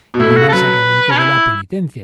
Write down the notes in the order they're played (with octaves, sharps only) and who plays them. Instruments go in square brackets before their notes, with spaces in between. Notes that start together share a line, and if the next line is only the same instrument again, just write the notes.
[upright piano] B2
[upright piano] A2 [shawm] E4
[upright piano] B2
A2
[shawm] F#4
[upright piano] C#3
[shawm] A4
[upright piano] F#3 [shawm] B4
[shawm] C#4
E4